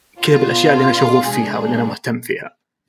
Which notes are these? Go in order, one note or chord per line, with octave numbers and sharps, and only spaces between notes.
B2 B3 D4 F4
C3 E3 G#3 D4 G#4